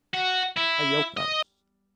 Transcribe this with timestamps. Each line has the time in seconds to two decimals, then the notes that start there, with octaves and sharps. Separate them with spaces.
0.14 F#4
0.57 E4
1.17 D#5